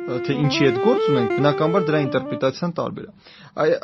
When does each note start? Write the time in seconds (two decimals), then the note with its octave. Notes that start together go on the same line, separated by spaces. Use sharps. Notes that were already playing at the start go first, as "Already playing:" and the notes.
Already playing: F4
0.33 B3
0.44 C4
0.54 E4
0.65 F4
0.76 G4
0.97 A4
1.18 G4
1.30 F4
1.40 G4
1.50 G4
1.62 A4
1.76 A4
1.90 G4
2.05 D4
2.15 C4
2.25 D4